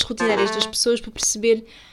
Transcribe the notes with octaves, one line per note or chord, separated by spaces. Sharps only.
F3
E2
A#2
A3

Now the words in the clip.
rotineiras das pessoas para perceber